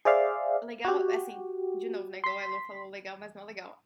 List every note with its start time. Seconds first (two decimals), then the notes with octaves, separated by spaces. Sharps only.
0.05 G#4 C5 D5 E5 F5
0.85 F#4 G4
2.24 C6 B6